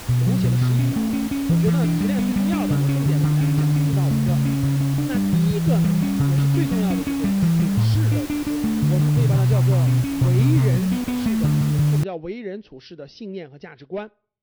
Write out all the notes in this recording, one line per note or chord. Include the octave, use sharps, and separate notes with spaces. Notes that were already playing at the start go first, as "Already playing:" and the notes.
B2
F#3
B2
B2
C#4
A3
C#4
C#4
E3
E3
D4
G3
B3
G3
D4
C#3
C#4
D3
D3
C#4
D3
C#4
C#3
A3
C#3
C#4
C#3
C#4
D4
G3
E3
E3
E3
G3
C#4
C#3
C#3
C#4
F#3
C#4
C#4
G3
E3
G3
A2
A2
D4
D4
D4
A3
D3
D3
B2
B2
B2
B2
C#4
C#4
B2
B2
B2
F#3
B3
B3
A3
D3
D3
D3